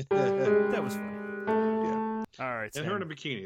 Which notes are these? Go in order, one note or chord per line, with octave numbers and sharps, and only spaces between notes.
G3
G#3
A3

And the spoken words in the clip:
that was funny. yeah. All right, And her in a bikini.